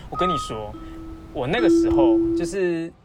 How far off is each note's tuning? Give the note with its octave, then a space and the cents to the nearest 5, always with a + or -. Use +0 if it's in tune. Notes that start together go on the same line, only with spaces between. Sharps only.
D#6 +15
E4 -25
E4 +25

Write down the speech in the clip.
我跟你说，我那个时候就是。